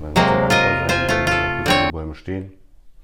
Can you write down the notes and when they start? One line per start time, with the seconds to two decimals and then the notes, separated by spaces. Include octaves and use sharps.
0.16 C3 F#3 G#3 A#3
0.50 F4 A#4 D#5
0.89 F4 C5 G#5
1.09 A3 F4
1.27 F4 A4
1.66 D3 C4 C#5